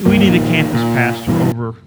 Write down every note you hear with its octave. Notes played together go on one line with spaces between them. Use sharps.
C#2 G2 A#3
A#1 A#2 D#3
A#2
G2 B2 D#3 E3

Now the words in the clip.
a, we need a campus pastor over